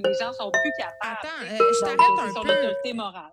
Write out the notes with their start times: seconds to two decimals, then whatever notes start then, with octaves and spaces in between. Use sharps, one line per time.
0.04 C5
0.54 E5
1.60 A#4
1.99 B5
2.49 C#5